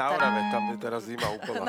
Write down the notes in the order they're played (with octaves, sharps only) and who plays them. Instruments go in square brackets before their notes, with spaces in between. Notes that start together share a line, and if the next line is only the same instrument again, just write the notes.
[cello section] G#3 [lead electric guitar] G#5 [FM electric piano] A#5 [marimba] F6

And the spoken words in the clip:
Na Orave, tam, kde teraz zima úplná.